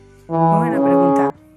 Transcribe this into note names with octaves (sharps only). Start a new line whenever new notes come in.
E3
C#3